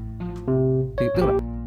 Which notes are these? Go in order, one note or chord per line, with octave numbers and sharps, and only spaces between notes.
C3
C#5
G4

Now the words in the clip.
で、だから、